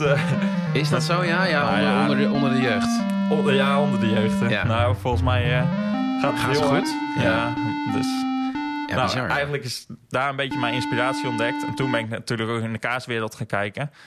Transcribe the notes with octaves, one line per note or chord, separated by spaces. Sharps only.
D#3
F3
G#3
G3
F3
D#3
D3
D#3
G3
F3
G3
G#3
A#3
C4
A#3
G3
G#2
G2
F2
G2
D3
F3
G3
G#3
C4
D4
C4
D#4
D4
D4
D4
C4
D4
D4
D4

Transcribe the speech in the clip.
uh. Is dat zo? Ja, ja, Nou onder, ja. onder, de, onder de jeugd. Ja, onder de jeugd. hè. Ja. Nou, volgens mij uh, gaat het heel hard. goed? Ja, Ja. dus... Ja, nou, bizar, eigenlijk is daar een beetje mijn inspiratie ontdekt. En toen ben ik natuurlijk ook in de kaaswereld gaan kijken.